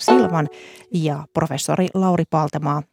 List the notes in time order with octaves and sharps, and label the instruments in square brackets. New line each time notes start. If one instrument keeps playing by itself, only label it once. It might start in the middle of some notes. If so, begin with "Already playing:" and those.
[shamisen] F#4 A4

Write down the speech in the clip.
Silvan ja professori Lauri Paltemaa